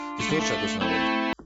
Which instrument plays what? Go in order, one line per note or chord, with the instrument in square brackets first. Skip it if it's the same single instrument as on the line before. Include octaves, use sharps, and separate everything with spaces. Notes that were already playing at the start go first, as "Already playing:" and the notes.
Already playing: [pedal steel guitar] D4 F4
[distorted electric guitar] A3
G3
A3
[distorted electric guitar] A3 [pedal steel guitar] C4 E4